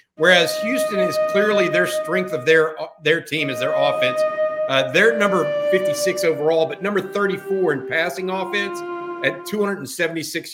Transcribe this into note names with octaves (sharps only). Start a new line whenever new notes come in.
D#5
D#5
D5
G4
F4